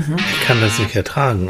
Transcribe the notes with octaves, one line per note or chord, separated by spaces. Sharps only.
G#2
G2
D#3
C#3
A#2